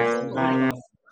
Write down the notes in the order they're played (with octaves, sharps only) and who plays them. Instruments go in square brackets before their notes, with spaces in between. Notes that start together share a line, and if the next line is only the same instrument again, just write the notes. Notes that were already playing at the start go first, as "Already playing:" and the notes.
Already playing: [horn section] A#2
C3